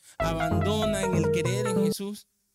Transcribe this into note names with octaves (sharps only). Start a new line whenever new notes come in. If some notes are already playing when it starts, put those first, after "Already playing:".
G#1 E5
F5
F#2 D#3 G#3
E5
G#1 E5
A#4
F#2 D#3 G#3
A#4
B2 B4
A4
G3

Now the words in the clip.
abandonan el querer en Jesús